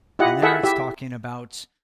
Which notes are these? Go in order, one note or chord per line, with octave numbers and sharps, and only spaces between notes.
E4 F4 G4 D#5 F#5
E4 G#4 A4 E5 F#5
E4 G4 E5